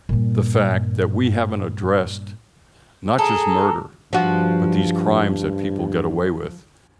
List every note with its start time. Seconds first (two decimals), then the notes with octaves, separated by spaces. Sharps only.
0.09 G2 A#2
3.18 G#4 A4 A#5
4.13 G2 F3 F#4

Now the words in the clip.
the fact that we haven't addressed not just murder, but these crimes that people get away with.